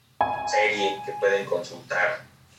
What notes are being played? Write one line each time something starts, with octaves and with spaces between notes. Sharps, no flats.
G#5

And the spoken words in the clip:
serie que pueden consultar,